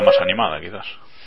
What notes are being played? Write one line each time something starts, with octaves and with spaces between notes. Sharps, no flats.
C5
C#5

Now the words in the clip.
más animada, quizás.